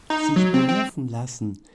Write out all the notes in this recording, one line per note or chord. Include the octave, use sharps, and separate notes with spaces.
D#4
F#3
C4
C4